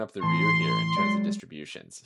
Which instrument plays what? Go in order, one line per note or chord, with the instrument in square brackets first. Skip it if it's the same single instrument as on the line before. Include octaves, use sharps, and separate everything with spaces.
[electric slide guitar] A2 E3 A5 [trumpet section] C6
[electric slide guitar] F#3 G#3 D5